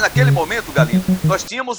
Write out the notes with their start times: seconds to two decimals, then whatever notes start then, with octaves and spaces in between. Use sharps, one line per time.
0.16 C#3
0.78 D#3
0.93 F#3
1.08 F#3
1.24 D#3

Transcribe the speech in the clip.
naquele momento, Galindo, nós tínhamos